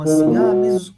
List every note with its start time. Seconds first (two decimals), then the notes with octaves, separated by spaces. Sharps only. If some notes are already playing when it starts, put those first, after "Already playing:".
0.05 D#3
0.16 D#3
0.27 A#2
0.38 B2